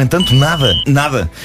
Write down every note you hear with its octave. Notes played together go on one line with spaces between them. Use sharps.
F#7
F#7 G7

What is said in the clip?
entanto, nada, nada.